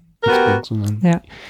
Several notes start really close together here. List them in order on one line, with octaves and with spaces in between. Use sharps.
A#4 F#4 B3 G4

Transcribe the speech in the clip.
nichts bringt, sondern ja.